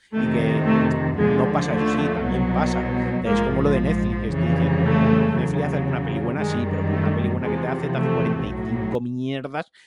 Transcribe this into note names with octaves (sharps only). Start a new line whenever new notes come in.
F2 C3 D#3 A3
A3
D#2 D3 F3 G#3
A3
C2 B2 F#3
A#1 G#2 F3 G#3 A#3
F2 C#3 E3 G3
A3
E2 C#3 F#3
F#2 D#3 G3 G#3
A3
E2 C3 F3 G#3
A3
B1 A2 F#3